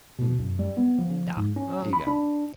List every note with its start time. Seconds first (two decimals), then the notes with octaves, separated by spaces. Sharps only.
0.19 B2
0.39 F#2
0.59 G3
0.77 B3
0.99 F3
1.37 G#2
1.56 C#4
1.93 B5
2.07 D4